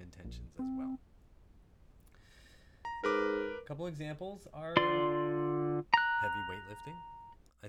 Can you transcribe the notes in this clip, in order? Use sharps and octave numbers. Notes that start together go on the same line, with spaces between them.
A#1
C4
A#5
G#2 A#4 B4 D6
D3 F4 D5 C6
A#5 F#6